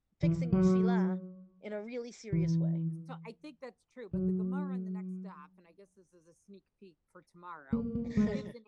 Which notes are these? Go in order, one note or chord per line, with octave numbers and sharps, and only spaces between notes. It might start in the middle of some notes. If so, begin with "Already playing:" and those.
E3
F#3
E3
F#3
A#3
A#3
G#3